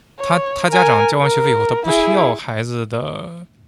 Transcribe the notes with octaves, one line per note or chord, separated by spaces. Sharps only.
C#5
A#4 G#5
A#4
E4 G#4